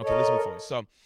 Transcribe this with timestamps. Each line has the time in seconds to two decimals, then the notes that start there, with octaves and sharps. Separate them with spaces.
0.01 C#5
0.03 A4
0.06 D#5
0.09 A#4